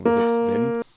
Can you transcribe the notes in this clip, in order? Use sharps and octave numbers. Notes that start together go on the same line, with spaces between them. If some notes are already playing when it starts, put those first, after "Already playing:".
A#3